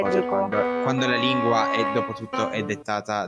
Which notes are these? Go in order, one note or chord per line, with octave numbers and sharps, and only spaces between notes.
B3
B3
C#4
C4
D3